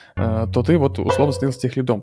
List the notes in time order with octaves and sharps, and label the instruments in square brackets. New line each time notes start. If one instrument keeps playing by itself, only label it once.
[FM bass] F#2
[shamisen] B4 C5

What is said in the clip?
э, то ты вот условно становился тех лидом.